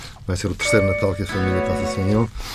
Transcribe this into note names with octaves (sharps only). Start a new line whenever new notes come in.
D5 C#7
A3 B3 E4 F#4 C#5